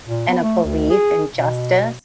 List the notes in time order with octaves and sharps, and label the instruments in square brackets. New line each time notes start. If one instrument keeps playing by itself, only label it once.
[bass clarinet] A#2
B3
A3
D2
G#4
B2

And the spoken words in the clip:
and a belief in justice.